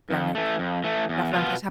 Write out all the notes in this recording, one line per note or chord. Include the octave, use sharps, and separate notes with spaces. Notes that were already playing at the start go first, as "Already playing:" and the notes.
F2
E3 A3
F2
E3 A3
E2
B2 B3 F4